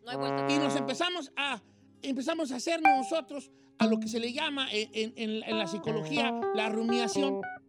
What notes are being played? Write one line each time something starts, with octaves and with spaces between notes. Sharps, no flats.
C#3
G5
A3
E4
D#3
A#3
G4
G4
G3
F#5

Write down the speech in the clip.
No hay vuelta Y atrás. nos empezamos a, empezamos a hacernos nosotros a lo que se le llama en, en- en- en la psicología la rumiación.